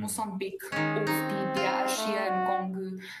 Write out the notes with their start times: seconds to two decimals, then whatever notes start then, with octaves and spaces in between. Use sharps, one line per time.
0.72 D#3 G#3 C#4
1.07 C4 D#4
1.57 F4
1.97 A3
2.26 F#4